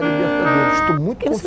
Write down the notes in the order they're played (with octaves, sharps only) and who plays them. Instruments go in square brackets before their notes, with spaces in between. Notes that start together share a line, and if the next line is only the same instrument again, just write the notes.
[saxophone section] C3 A#3 D4
[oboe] D#4